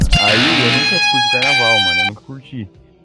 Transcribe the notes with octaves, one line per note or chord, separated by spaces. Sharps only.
F5
B1
G#5
G5